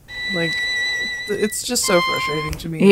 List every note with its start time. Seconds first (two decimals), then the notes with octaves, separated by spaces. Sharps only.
0.13 B6
1.86 C6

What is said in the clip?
like, it's just so frustrating to me.